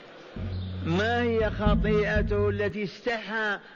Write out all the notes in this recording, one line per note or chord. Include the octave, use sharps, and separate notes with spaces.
F#2
G#1
E3
G2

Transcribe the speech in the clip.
ما هي خطيئته التي استحى